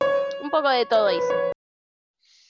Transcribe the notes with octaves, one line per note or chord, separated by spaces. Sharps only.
C#5
C#5
B4
B4
C#5